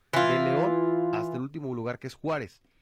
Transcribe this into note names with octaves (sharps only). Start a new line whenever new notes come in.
E3 F4